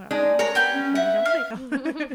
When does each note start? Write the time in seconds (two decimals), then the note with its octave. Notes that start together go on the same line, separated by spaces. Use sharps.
0.11 G#3 D4 D#4
0.39 G#3 A#4 C#5 A#5
0.55 B3 G4 G#5 G6
0.73 C#4
0.95 E5 F#5
1.26 F5